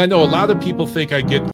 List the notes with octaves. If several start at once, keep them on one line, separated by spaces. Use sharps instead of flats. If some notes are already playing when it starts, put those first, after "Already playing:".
G1 D#2 C#3 E3 C4 C#4
A#3
D2 C3 D#3 E3 F#3 G3